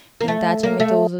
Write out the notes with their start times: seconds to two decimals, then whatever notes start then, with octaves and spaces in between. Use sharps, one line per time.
0.21 A#3
0.28 A3
0.63 A#3
0.80 A3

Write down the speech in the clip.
Então, também tu usa